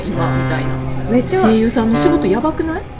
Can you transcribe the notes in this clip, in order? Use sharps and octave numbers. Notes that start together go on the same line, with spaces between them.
C3
D3